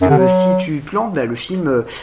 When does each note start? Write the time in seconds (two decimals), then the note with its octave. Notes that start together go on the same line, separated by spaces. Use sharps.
0.02 F#2
0.10 D3
0.18 F#3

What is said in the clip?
que si tu plantes, bah, le film